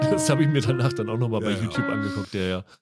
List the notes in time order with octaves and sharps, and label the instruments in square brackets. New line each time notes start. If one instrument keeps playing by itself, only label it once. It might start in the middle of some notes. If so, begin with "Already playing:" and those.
Already playing: [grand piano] D#4
F4
C#4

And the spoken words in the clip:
Das habe ich mir danach dann auch nochmal ja, bei YouTube angeguckt, der ja.